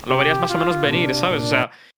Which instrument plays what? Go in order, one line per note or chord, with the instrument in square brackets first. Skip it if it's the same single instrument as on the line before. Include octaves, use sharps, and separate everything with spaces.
[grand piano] C3 [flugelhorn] G4
[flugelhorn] F4
[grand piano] A#2
[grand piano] C3 [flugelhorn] D4
[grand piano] A#2 [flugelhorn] D4